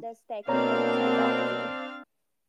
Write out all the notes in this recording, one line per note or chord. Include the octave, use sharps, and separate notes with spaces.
B2 A#3 C4 D4 C#5 D5 F5 A#5